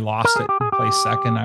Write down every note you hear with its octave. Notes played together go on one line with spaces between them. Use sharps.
A#4
G#4
G4
G#4
G4